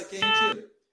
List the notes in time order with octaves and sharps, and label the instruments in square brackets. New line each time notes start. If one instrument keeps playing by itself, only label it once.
[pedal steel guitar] A4